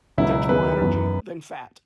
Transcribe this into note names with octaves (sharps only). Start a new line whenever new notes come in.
C#2 B2 F#3 B3 E4
D#2 D#3 F#3 B3 B4
F#2 E3 B3